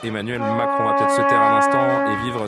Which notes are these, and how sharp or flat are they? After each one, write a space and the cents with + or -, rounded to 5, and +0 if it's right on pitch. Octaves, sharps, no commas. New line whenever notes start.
C#4 +5